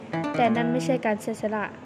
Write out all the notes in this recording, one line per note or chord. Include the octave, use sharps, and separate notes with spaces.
E3
D4
D#3
A#2
E3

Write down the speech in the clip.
แต่นั่นไม่ใช่การเสียสละ